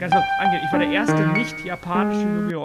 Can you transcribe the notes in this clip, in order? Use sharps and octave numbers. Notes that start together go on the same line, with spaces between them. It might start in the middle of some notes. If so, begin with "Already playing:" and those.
G5
G5
D4
D#3
C#7
G#3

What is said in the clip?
Ganz kurz, angeben. Ich war der erste nicht japanische Yu-Gi-Oh!